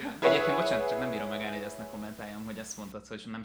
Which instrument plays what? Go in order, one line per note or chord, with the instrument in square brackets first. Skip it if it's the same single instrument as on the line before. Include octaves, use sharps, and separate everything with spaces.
[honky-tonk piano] E4 G#4 B4 C#5 E5 F#5